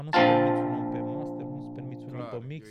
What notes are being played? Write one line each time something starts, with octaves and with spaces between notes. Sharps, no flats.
A#1 F3 C4 F4 A5